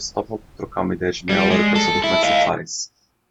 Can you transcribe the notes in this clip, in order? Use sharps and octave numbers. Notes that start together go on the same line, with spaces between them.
G3
G#3
A4
E4
D#5 F5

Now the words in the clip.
só para trocar uma ideia de meia hora, eu quero saber como é que você faz.